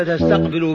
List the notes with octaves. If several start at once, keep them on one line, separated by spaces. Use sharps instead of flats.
E2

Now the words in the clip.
تستقبل